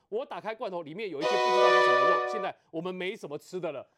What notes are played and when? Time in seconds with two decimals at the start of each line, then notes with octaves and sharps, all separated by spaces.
1.21 F#4 B4 D#5
1.56 D5